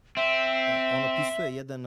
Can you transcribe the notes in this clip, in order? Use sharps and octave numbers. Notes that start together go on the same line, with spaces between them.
C4 E5